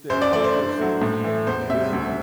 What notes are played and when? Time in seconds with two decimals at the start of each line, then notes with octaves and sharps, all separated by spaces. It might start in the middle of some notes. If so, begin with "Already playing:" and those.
0.10 F#2 C5
0.22 D5
0.32 E3 A3 D5
0.44 C5
0.56 G2
0.79 F#3 A3
1.02 A2
1.24 E3 A3
1.47 E2 C5
1.70 C3 G3 E5
1.93 D2